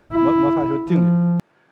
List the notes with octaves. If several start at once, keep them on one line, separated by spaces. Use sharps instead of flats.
E4
F3